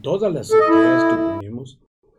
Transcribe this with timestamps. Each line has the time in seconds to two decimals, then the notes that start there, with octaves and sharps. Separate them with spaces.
0.51 A4
0.60 D#5
0.69 E4